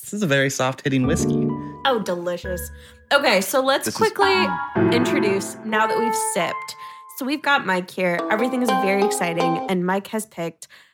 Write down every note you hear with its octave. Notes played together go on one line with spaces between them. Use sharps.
G#1 D#2 D3 A3 B3 D6
D3 G#3 A#3 D4 F#4
B5
D2 B4 G#6
G#5 A#5 B5 C#6 F6 G#6
C2 A2 F3 F#3
A4
C6
E3
C4
C4
G#4
C4